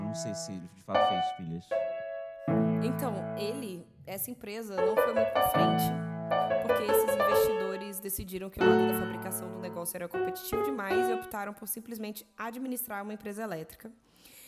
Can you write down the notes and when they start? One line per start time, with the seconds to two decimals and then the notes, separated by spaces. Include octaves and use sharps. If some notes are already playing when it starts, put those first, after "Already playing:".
Already playing: E3
0.94 D5 F#5
1.71 C#5 E5
2.48 A2 E3
4.78 A4 C#5
4.97 B4 D5
5.16 C#5 E5
5.35 D5 F#5
5.54 A2 E3 D5 F#5
6.31 D5 F#5
6.50 C#5 E5
6.69 B4 D5
6.89 A4 C#5
7.08 C#5
7.20 D5
7.31 A4 C#5
8.60 A2 F#3 F#4 A4
10.14 F#4
10.52 G#4
10.90 F#4